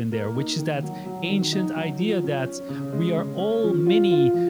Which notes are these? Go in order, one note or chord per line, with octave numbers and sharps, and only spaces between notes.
A#3
D#4
D#3
F#3
F#3
D#3
D#4
F#3
F3
C#4
C#4
C#3
G#3
C#3
C#4
F3
F4
F4
F3